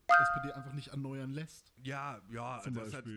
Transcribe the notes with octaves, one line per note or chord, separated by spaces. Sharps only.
F5 D#6 F6 G6